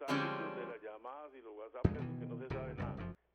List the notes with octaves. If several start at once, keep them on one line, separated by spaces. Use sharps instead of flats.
D3 F3 G3 G#3 C4 C#4
E2 G2 G#3
B2 D#3 E3
D1 A2 C3
F#1 C2 G2
F1 F#2 F3